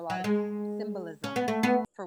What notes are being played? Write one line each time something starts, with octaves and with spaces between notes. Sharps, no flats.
F#3
G#3
C#4
B3
A3
B3